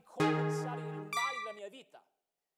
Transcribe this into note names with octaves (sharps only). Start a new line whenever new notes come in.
D#3 G#4
D6 B6